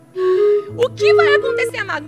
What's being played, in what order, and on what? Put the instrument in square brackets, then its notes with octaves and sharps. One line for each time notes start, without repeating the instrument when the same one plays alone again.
[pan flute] F#4
G#4
G#4
A#4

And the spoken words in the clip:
O que vai acontecer, amado?